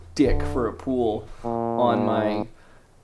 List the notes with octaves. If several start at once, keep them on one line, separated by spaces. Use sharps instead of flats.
D3
A#2
G#2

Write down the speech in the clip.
dick for a pool on my